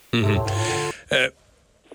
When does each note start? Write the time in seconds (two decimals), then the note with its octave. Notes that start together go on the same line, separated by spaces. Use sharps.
0.22 C3 A4
0.35 A2 C5
0.46 G2
0.53 A2 F4
0.69 D3 C5